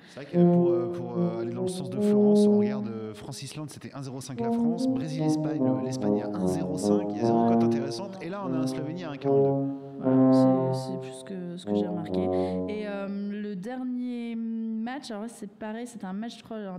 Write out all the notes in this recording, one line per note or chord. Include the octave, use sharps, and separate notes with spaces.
F3
F3
F#3
G#3
A#3
C4
D#3
C3
G#2
F#2
G#2
A#2
C3
C#3
C3
G#2
F#2